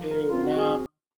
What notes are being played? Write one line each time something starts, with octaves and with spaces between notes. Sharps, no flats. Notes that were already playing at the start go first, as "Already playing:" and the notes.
Already playing: F3
A#4
C4 F4
F#4
F#4 G#4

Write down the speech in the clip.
eh, una